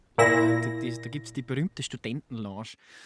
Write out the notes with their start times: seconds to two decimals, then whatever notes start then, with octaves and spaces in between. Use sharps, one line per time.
0.18 A#2 E4 A#6